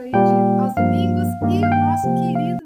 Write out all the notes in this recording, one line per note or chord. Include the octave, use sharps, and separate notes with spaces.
A#2 G3 A#3 G5
G2 F3 A#3 F5
G2 D#3 A#3
F5
G5
C3 F3 A#3
F5